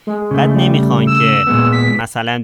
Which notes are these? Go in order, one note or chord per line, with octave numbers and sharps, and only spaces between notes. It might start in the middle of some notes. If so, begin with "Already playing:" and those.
G#3
C#3 A3
G3
E6
A#2 G#3 B3
B6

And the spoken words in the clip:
بعد نمی‌خوان که مثلا